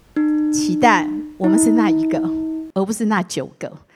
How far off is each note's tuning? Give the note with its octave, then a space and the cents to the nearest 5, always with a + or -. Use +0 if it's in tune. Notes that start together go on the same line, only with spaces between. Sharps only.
D#4 -45
D#4 +40